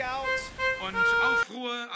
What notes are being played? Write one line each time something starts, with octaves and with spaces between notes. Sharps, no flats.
C5
C5
A#4